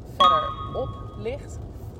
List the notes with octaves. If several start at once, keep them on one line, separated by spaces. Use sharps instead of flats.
C#6 D#6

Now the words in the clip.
verderop ligt,